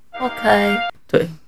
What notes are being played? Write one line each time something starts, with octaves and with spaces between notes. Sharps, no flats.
A#3 D#4 G4 F5